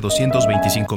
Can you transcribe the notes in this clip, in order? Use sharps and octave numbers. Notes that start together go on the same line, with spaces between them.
D#5
E5
G#5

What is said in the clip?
225